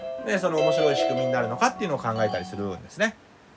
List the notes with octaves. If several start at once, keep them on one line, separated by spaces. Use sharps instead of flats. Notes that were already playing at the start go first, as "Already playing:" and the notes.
Already playing: G3 C5 E5
C4
E4 C5 E5
D5 F#5
F#5
E4 C5 E5
C5
F#3
F#3
F#3 F#5
G5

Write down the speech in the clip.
ね、その面白い仕組みになるのかっていうのを考えたりするんですね。